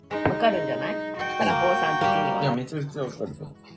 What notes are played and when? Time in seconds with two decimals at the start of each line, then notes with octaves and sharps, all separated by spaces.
0.11 G#3 D#4
1.17 F#4 G5
1.50 A#3
2.01 G3 A#3